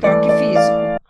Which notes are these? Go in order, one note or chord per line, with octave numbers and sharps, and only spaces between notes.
E3 A3 E4 D5
D5
D5 F5